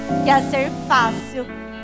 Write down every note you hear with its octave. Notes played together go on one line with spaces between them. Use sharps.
G2 E3 G3 C4 F5
E3 G3 C4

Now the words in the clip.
que ia ser fácil.